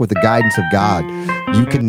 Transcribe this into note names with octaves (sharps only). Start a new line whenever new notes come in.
E5
A#5
G5
F3
C5
C4
C#3